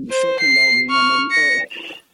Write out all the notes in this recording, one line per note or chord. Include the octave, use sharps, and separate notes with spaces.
C5
C7
C#6 F6
A#6 C#7